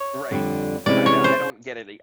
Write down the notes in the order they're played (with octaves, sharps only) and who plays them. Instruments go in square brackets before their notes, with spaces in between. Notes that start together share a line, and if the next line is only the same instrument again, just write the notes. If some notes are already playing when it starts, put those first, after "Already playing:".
Already playing: [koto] C#5
[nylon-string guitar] F2 D3 G3
[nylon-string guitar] C3 E3 G#3 C#4 E4 [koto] D5
[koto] C#5
C5